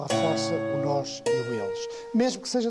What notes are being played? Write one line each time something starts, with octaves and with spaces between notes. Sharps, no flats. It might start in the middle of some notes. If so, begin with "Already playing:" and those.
A2 C#3 C#5 F#5
A#4